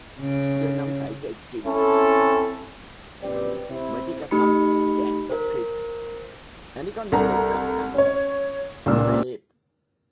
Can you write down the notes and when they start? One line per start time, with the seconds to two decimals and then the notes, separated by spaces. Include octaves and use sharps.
0.20 C#3
1.66 C4 C#4 E4 A4
3.21 A#1 F#2 C4 G4 B4 D5
3.70 C3 E4 C5
4.31 A3 D#4 G4 B5 C#7
5.29 A#4 C5
7.12 C2 C4 D4 A4 A#4 A#5
7.94 C#4 C#5
8.86 C#2 A#2 A#3 D4 E6